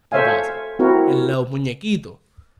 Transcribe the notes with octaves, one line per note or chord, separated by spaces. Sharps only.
A4 C5 C#5 E5 F5 G#5
C4 E4 F#4 A#4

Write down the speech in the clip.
¿Qué pasa? En los muñequitos,